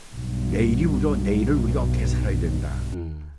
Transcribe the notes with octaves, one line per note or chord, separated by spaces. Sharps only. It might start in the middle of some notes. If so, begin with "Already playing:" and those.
B1 G2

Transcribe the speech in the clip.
내일이 우리 내일을 우리가 어떻게 살아야 된다. 음.